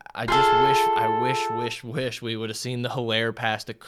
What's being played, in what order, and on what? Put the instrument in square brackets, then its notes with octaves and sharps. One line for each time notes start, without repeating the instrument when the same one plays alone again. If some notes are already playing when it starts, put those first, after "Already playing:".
[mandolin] F4 G#4 A4